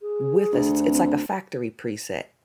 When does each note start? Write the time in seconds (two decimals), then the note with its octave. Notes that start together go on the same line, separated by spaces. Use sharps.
0.01 G#4
0.52 D2
0.89 C4